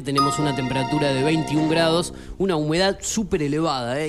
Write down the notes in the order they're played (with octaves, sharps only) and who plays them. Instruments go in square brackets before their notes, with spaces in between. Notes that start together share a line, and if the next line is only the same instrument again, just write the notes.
[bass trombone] C2 [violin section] F5 A#5 [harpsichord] D#6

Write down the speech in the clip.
Tenemos una temperatura de 21 grados, una humedad súper elevada, ¿eh?